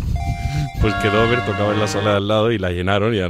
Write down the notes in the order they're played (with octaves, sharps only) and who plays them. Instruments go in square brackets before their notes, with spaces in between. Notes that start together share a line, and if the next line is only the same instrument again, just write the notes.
[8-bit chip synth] F5 G5
[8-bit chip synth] G2 G3 [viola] C#5 F5
[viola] D#3